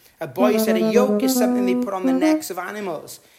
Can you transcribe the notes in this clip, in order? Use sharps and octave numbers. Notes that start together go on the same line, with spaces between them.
B3
A3
A3
A3
G#3
G#3
C4
B3
C4
D#4